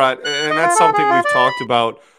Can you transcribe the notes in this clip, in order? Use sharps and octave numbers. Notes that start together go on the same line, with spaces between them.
F#6
D#5
F4
A4
G#4
F4
D5
B5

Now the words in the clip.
And that's something we've talked about